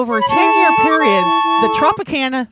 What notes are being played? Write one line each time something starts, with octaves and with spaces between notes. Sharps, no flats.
C#5 C#6
B5
E4 A5 C#6
E4
A4
D6
C#5 A5 C#6
E4
E4
A4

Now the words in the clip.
over a 10 year period, the Tropicana,